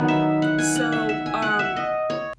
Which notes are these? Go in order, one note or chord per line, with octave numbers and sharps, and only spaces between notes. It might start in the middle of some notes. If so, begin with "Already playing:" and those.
Already playing: D#3 F#3 B3 D#4 F#5
E5
F#5
G#5
F#5
E5
E5
G#5
F#5
E5
D#5
C#5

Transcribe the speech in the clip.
So, um,